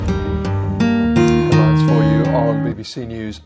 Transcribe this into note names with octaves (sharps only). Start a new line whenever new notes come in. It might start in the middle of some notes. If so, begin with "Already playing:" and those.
Already playing: G2
G3
G2
A#3
D#3 F4
D#3
C#4
D#3